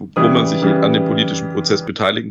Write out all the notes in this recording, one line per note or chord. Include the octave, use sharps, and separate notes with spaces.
C#3 E3 G3 D#6
C#3 E3 G3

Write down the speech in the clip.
wo, wo man sich an dem politischen Prozess beteiligen